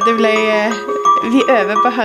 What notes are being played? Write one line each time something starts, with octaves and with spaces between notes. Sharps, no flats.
C#5 D6
G#4
F4 D#6
F4
C#5 D#6
G#4
F4 D6
F4
C#5 D#6
G#4
F4 D6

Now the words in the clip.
Det ble, eh, vi øver på